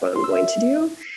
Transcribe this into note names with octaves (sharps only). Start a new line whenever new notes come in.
C6
E6
E5